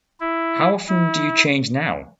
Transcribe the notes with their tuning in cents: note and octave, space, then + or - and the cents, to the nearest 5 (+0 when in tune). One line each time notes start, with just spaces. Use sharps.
E4 +5
E4 -30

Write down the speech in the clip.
How often do you change now?